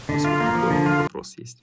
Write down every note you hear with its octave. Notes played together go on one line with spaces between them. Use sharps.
D3
F4
A#3
F3
D3
F4